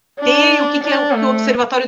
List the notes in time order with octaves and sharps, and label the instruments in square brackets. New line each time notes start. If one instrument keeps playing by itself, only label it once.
[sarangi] D4
D4
A3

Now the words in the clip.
ter o que, que, que o observatório